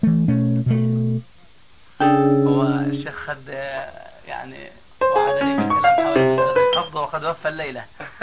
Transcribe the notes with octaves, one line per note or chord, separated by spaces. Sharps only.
E3 A3
B2 A3 C#4
B2 A3
C#3 D4 G#4 A4 G5
C5
G#4
C#5
C#4
G#2
C#6
F5
E4
C3
C5
B4
G7